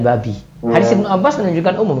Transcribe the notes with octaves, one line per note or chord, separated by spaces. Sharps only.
A#2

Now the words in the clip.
babi. Hadis Ibnu Abbas menunjukkan umum.